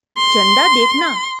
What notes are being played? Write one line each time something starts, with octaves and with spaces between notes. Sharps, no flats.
C6